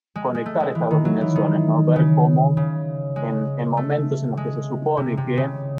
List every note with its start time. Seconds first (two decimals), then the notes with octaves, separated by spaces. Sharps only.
0.15 G#3
0.35 G#3
0.46 A3
0.60 G#3
0.75 E3
0.91 D#3
1.05 F#3
1.21 E3
1.36 D#3
1.96 C#3
2.57 C#3
3.16 G#3
3.77 A3
4.37 G#3
4.97 C3
5.17 C3
5.37 C#3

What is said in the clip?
conectar estas dos dimensiones, ¿no? Ver cómo en, en momentos en los que se supone que,